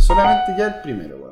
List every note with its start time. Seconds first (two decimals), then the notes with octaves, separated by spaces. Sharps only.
0.10 A#5
0.24 F#5